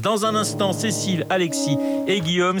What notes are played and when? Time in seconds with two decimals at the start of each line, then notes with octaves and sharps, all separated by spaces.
0.25 A2 D3 D#3 G#3
1.47 C#4 D#4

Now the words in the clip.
Dans un instant, Cécile, Alexis et Guillaume.